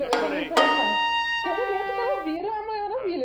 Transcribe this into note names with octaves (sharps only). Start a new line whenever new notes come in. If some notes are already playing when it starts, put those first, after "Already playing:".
D#3
F#3 D4 D#5 A#5
G4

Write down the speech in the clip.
Eu, eu também chorei demais. Que é o momento que ela vira a Mulher Maravilha.